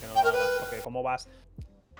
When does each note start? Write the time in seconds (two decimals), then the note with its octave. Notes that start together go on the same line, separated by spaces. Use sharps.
0.15 G5
0.23 A#4
0.32 B4